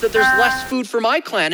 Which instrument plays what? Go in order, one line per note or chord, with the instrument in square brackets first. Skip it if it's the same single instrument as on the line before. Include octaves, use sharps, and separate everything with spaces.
[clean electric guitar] C4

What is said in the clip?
that there's less food for my clan.